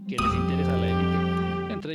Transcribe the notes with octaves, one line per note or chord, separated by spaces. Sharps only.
F2 G4 D#6